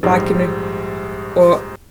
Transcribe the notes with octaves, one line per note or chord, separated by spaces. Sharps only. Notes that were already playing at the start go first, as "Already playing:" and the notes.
A#1 G#2 G3